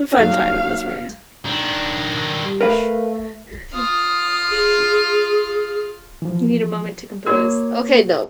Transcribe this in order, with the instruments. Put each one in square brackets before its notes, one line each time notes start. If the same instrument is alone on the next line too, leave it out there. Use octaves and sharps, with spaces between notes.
[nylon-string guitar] F#3 A#3 D#4 [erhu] F5
[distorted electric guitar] D#3 D4
[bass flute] A3 [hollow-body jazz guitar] A#4 B4 F5
[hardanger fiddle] F4 F5 [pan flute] D#6
[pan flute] G#4
[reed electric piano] E3 F3
[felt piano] A#3 C#5 G#6 [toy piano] F#4 A#4